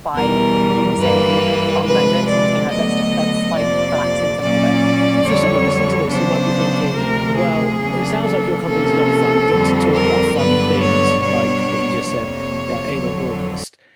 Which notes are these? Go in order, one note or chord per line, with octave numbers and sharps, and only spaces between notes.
E2 B2 G3 A#4
G2 E3 G3 A#3 B4
C3 F3 G#3 B4
D5
D2 D3 F#3 B3 D#5
F2 C3 F3 A#3 D5
A#2 F#3 A#3 C#4 D5
F2 D3 G3 C#5
C#3 F#3 B3 D4 C5
D2 C3 F3 A#4
G#4
E2 C#3 F#3 A#3 D4
A4
C3 F3 A#3 C#4 A4
F2 D3 G3 C4
A#4
G2 D3 F#3 B3 D4 B4
C#5
B2 G3 B3 D4 C#5
F2 C3 F3 A#3 C#5
F2 D3 F#3